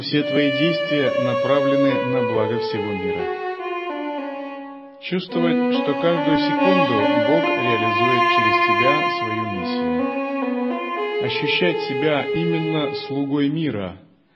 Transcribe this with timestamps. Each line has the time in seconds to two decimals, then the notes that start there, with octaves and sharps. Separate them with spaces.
0.21 D5
1.07 C#5
1.91 B4
2.34 A4
2.76 G#4
3.19 F#4
3.61 F4
3.90 D4
4.18 C#4
5.31 B3
5.75 C#4
6.17 D4
6.59 C#4
7.01 D4
7.43 F4
9.57 B3
9.99 C#4
10.42 B3
10.70 F4
10.99 G#4
11.27 A4
11.70 G#4
12.12 G#4